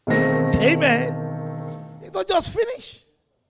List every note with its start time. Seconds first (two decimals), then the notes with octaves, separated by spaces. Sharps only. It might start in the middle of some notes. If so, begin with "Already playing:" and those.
0.07 E1 D#3 A3 C4 A#6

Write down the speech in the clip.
Amen. It's not just finish.